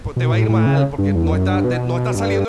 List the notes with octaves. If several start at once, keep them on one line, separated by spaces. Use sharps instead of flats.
B2
A2
A2
C#3
G2
E2
F#2
G2
B2
G2